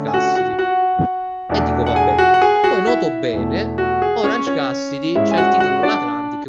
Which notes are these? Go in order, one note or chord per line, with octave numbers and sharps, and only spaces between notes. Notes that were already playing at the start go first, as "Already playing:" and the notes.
Already playing: D3 A3 C#4
G#5
F#4 F#5
F#4 F#5
F#4 F#5
E2 B2 A3 D4
F#5
G#4 G#5
F#4 F#5
F#5
G#4 G#5
F#4 F#5
E4 E5
E2 B2 A3
F#4
G#4
C#4 C#5
C#4 C#5
G#2 G#3 C#4 E4 E5
G#5
F#4 F#5
F#4 F#5
D4 D5